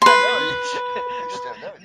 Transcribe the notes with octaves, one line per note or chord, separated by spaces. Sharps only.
B4 C6